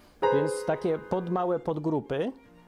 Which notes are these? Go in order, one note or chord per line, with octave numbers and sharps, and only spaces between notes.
G#4 B4 C5 A#5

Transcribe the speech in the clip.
Więc takie podmałe podgrupy